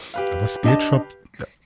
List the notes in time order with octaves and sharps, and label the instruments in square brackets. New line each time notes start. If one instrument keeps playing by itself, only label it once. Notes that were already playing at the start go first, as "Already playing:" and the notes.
[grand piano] G4 B4 F5
[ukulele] D4 D#5 A5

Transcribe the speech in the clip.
Aber Skate Shop, ja,